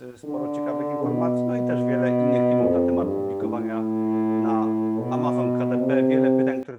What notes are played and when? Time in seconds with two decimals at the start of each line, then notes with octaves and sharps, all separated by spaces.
0.24 D3
1.03 B2
2.61 F2
3.01 G2
3.41 A2
4.99 B2
5.79 C3